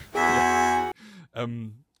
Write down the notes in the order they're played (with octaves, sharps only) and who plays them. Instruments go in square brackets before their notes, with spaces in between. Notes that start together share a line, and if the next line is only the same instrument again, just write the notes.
[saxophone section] E2 [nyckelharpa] F#4 F#5 [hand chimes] G#4 B6 [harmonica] E5 G#5